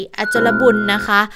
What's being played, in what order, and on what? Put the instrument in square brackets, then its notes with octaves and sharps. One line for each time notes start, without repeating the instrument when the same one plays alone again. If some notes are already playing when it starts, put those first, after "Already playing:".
[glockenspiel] F#6
[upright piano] B2 G#3 C4 E4 [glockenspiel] F6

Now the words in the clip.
อจลบุญนะคะ